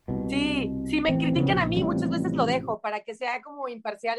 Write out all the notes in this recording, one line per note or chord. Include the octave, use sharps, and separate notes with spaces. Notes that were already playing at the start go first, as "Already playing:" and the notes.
C2 B2
A1 E3 C4
C#3 F3 A#3 B3
A#1
A1 C3 F3 G3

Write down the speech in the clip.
Sí, si me critican a mí, muchas veces lo dejo para que sea como imparcial